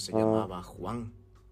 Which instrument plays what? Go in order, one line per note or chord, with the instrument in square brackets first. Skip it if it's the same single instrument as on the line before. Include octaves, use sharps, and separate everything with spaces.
[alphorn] A2